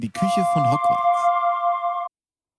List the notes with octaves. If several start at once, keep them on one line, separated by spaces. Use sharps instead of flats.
F5 C6 D6